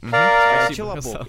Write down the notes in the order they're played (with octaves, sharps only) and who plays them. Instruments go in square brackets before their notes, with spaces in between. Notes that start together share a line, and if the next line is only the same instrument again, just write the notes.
[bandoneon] A#4 D5 F5 A#5